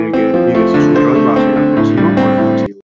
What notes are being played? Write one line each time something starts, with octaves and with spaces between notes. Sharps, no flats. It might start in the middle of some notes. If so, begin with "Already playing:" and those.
Already playing: E3
C4
F3
A3
D3
D3 C5
A3
C4
D3
A2
G3
C4
A2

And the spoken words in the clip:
el que decide si su rol va a ser ofensivo o defensivo.